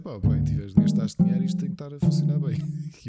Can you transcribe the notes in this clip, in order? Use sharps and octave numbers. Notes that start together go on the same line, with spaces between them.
C#2 G#2 D3 A#3
D#3 G3 G#3 A#3
F3 G3
D3 E3 F3